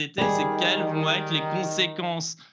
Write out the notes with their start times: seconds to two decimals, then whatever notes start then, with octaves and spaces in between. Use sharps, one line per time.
0.18 D#3 G3 G#4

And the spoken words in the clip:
été, c'est quelles vont être les conséquences